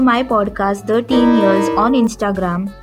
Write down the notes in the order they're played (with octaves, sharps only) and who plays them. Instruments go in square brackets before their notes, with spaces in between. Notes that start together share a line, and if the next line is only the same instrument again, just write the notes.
[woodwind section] D#4 E4 [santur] A#4 D5